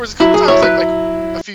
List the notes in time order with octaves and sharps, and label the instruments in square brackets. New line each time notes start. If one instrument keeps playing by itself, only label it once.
[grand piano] F#3 [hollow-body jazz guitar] E4
[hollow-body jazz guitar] G#4
[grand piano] E4 [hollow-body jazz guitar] C#5
[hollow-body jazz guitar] B4